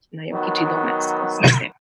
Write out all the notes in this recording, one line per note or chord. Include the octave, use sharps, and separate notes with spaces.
D#3 F#3 B3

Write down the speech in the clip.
nagyon kicsi domestoszt azért